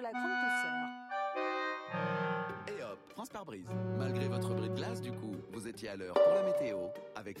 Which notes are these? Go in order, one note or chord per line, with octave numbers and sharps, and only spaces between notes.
B3 F#5
D5 G5
D#4 F#4 C5 D#5
A#2 D#3 F3 F#3
A2 F#3
D5